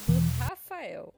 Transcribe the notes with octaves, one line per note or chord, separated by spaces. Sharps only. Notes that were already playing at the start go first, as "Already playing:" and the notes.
E2 B2 E3